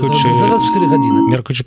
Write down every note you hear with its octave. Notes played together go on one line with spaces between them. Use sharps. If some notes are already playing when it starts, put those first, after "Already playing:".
Already playing: A3 A#5
C4
F#4
D#4
A3
C#4
A3
E4